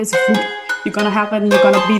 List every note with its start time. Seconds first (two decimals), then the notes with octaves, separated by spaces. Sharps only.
0.13 C5 F#5
0.34 G#4
0.69 F#6
0.99 D#5
1.51 C5 C#5 G#5 D6
1.73 G#4 A5 C6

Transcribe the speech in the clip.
is a flu? You're gonna have it and you're gonna be